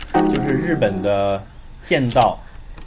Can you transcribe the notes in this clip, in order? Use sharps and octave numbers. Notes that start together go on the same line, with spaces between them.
F3 G#3 D#4 F#4 G4